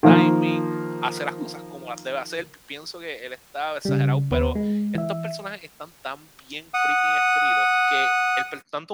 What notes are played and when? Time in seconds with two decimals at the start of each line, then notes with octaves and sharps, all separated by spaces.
0.03 D#3 F3 A#3
3.85 C#3 G3
4.31 D#2 B3 B4
4.55 G#3
4.95 E3 E5
6.74 F#5 D#6